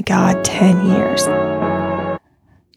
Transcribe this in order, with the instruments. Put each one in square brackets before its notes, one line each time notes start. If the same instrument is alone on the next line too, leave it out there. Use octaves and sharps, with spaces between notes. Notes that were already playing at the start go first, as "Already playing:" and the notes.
[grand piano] A1 G#2 F#3 C#4 E4 [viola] C#5
[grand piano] A1 G#2 F#3 C#4 E4 [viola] B4
[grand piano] F#2 D#3 A3 C#4 F#4 [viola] C#5
[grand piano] F#2 D#3 A3 C#4 F#4
[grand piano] F#1 F#2 E3 [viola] C#5
[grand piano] E3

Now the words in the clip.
God, 10 years.